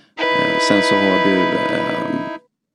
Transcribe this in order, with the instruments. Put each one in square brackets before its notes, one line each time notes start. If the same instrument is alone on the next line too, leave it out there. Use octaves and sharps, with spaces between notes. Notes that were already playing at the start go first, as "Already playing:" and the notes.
[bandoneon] D#4 E4 [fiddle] B4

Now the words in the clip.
Eh, sen så har du ehm,